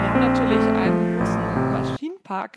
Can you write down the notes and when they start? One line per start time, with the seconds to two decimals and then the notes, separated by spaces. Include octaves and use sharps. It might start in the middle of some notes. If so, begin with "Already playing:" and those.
Already playing: A#1
0.15 C4
0.51 A3
0.86 F3
1.20 A1
1.56 C3